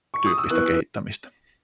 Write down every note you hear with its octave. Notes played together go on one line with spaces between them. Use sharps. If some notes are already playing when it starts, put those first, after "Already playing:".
C#6
D#6
E6
E3 B3 E4 F#6